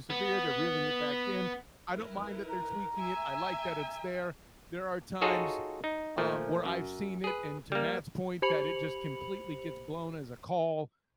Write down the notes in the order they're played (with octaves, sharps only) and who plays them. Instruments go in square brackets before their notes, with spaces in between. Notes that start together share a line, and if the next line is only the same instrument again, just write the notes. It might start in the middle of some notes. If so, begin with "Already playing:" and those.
[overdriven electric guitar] B3 B4
[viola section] E4 A#4 B4
[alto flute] A#5
[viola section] E5 G#5
[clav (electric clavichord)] D#4 F4 F#4 G#4 A4 C#5
D#4
A#2 F3 A3
F#2
G#4 B4
G3 A#3
[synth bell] G4 C5 B5 C#7 F7 F#7